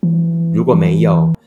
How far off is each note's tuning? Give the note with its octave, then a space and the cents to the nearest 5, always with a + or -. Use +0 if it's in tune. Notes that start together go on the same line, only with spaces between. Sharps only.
E3 +20
E3 -5